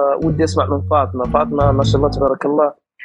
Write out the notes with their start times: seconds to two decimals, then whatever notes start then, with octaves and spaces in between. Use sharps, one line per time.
0.22 F#2
1.24 A#3
1.60 A2
1.82 G#1